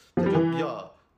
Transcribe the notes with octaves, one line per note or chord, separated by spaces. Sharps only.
F3
G3
E3